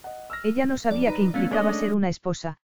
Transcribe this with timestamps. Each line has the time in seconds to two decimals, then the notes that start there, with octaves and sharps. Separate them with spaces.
0.04 D#5 F#5
0.30 E6 F6 A#6
0.91 F2 D5
1.07 D#4 B4 A#5 B5
1.34 A3 B3 C#4 F5
1.51 G#3 D4 A4 C#5 D#5 D#6